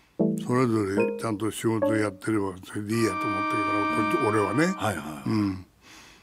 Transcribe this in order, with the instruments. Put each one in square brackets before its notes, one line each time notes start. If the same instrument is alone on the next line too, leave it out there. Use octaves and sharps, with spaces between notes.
[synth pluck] E3 G3 A3
G#3 A#4 C5 D#7
D4 C#5
[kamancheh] D#4 D6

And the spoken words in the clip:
それぞれちゃんと仕事やってればそれでいいやと思ってるからこっち、俺はね、はいはい、あん。